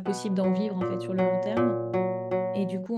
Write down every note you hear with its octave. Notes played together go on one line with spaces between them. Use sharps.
B2 B3
F#3
A#2
F#3
A#2
F#3
F#3